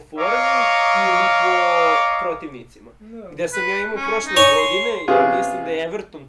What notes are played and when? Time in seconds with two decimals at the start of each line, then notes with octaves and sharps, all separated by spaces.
0.17 C#5 D#5 F5 A#5 C#6 D6
3.53 B4
3.96 C#4
4.25 D#4
4.37 C#5 G#5
4.57 C6
5.08 C3 B3 C#4 F4 G#4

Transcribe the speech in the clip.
formi ili po protivnicima. Da. Gde sam ja imao prošle godine, ja mislim da je Everton